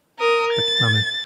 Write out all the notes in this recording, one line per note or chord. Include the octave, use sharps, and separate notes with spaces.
A#4 D#6
A6